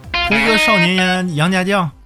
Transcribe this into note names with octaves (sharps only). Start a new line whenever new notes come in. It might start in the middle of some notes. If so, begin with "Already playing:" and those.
F4
C#3
D#4
F#5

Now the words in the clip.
胡歌少年杨杨家将